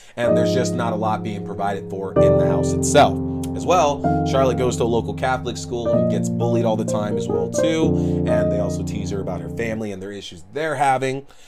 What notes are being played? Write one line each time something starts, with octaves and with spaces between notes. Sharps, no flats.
D5
G#2 F3 D#5
F2 C3 D#3 D5
F2 D#3 F5
D5
A#2 F3 D#5
D5
C5
A#4
G#4
A#4
D5
C5
F2 D3 F3
D#5